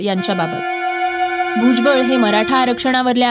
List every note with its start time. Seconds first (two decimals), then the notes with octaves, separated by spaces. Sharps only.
0.18 F4 F#5